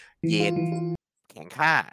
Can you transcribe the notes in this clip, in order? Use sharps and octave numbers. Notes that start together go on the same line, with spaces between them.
E3
F4
E3
F4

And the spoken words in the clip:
เยนแข็งค่า